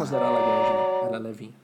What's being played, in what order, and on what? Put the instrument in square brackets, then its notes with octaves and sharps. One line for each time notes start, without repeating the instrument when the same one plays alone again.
[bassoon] F#3 [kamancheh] D5 A#5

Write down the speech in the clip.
considerar ela grande não, ela é levinha.